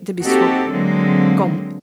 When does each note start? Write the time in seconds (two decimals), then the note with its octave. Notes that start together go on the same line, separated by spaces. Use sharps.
0.22 A#3 C4 D#4 F#4 G4 A4
0.68 D3 F#3 G#3 A#3 C4